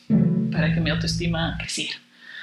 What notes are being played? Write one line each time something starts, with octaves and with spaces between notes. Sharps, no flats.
C#3 E3 F#3 A3
D1 A#1 E3